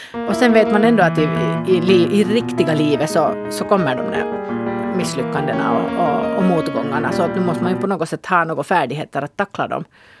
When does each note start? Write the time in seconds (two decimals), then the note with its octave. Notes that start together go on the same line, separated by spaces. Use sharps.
0.14 A#3
0.32 E4
0.49 A#3
0.66 A#3
0.84 E3
1.01 E3
1.18 E3
1.36 E3
1.54 A#2
1.71 A#2
1.88 A#2
2.06 A#2
2.23 B2
2.41 B2
2.58 E4
2.75 B2
2.93 D#4
3.10 G#3
3.27 G#3
3.45 D#4
3.62 G#4
3.79 D#5
3.97 A#3
4.15 G#4
4.32 G3
4.49 A#2
4.66 G3
4.83 A#2
5.02 E3
5.19 A#3
5.36 G4
5.53 C#4
5.71 A#3
5.88 A#3
6.06 A#4
6.23 D#5
6.41 C#4
6.57 C#4
6.76 A#2
6.93 A#2
7.11 G3
7.27 G3
7.45 B2
7.63 B2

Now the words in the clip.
Och sen vet man ändå att i, i, i, i riktiga livet så, så kommer de där misslyckandena och, och, och motgångarna. Så att nu måste man ju på något sätt ha några färdigheter att tackla dem.